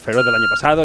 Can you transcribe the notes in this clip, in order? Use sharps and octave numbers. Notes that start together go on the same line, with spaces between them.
F6